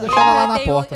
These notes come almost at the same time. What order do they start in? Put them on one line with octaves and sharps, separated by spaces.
D#6 C6 G#5 A#5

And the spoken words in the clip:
deixo ela lá eu na tenho, porta.